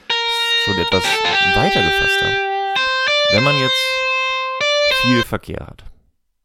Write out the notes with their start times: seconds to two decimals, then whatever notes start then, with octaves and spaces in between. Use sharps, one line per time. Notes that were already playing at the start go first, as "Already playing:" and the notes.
0.10 A#4
0.92 A#4
1.05 G4
1.12 A4
1.25 F4
1.33 G4
2.76 C5
3.08 D5
3.38 C5
4.61 D5
4.91 C5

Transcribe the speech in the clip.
Ist schon etwas weiter gefasster. Wenn man jetzt viel Verkehr hat